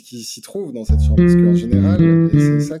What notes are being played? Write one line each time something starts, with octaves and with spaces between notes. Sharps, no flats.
D2
F3
G2
E3
D3